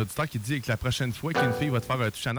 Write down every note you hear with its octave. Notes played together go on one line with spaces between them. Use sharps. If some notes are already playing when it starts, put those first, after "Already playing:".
F2 A#2 B3 G4 B4 F#5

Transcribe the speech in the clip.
auditeur qui dit que la prochaine fois qu'une fille va te faire un touche elle